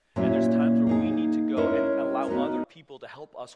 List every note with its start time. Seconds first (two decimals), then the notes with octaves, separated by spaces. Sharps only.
0.16 A#2 F#3 A#3 C#4 E4
0.87 A#3 D#4 G#4
1.57 G#3 C#4 E4 A#4 C#5
2.28 B3 D#4 F#4 A#4 D#5